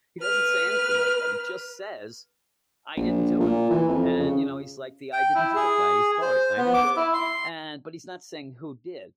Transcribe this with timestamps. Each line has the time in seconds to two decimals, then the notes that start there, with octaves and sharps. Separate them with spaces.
0.21 B4 F6
2.97 A#1
3.40 A#2
3.70 E3
3.89 F2
4.20 C#3
5.13 G5
5.35 E4
5.55 G#4
6.22 C5
6.57 B3
6.74 D6
6.96 E4
7.14 C6